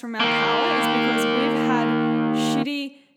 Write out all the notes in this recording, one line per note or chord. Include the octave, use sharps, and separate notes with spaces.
D#3 A#3